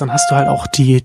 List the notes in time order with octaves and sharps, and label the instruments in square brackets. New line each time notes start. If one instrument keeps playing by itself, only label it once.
[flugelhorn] F5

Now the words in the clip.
dann hast du halt auch die,